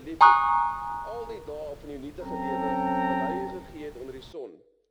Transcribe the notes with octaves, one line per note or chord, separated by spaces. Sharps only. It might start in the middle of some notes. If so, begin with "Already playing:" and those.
G#5 A#5 C#6 D#6 F#6
F#3 C4 C#4 A4 G5 A#5